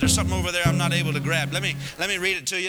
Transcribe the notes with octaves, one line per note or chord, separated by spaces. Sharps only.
E2 G2 C4
C#3 F3 F#3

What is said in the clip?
There's something over there I'm not able to grab. Let me, let me read it to you.